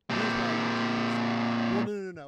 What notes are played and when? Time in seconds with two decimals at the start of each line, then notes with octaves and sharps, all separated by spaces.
0.10 A#2 C4